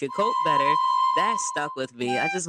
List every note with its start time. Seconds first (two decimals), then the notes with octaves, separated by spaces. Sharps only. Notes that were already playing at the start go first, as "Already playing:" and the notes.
0.10 B5 C6
2.07 G5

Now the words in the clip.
you cope better. That stuck with me. I just